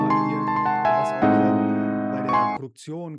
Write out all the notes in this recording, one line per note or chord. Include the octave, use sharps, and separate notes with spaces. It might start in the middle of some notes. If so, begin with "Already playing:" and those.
Already playing: C3 D#3 G#3 D#4 A5 C#6
G#5 C6
A5
C6
F#5 A5
E5 G#5
A2 G#3 C4 D#4 D#5 F#5
C#6
G#5 C6